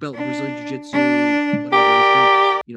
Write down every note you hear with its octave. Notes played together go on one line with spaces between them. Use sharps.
D4
D4
G4 A#4 D5